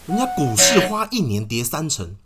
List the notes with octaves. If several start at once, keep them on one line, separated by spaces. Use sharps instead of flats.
F#5
F#2 D#4 C#5 F#5